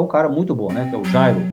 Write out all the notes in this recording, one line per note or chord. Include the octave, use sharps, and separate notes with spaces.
C4
F#3